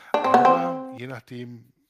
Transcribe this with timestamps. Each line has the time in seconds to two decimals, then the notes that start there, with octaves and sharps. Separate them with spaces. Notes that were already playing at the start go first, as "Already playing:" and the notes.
0.14 D4
0.24 C4
0.34 B3
0.45 C4